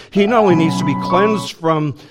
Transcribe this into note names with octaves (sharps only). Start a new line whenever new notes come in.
E5
F#5
G#5
B2 F#3 C#4 B5
B5
C#6